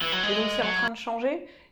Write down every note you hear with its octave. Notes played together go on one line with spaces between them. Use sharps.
E3
F#3
G#3
F#3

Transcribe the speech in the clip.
Et donc c'est en train de changer